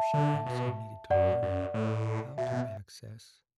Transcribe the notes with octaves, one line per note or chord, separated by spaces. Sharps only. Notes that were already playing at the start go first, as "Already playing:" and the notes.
Already playing: E5 A5
D3
B2
F#2 D5 F#5
F#2
A2
B2 E5